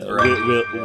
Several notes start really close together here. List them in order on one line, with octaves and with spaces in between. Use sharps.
D6 G6 D7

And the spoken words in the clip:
Verendi, Will, will, yeah.